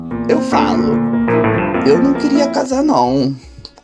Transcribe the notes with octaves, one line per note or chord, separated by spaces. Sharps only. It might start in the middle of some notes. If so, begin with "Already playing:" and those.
Already playing: E2
A#2
C4
D2 A#2 D3
A#2
A#2
A#3
A#1 A#2
E4
A1 A2
G2 F3
F2 A#3
F3
A#3
E4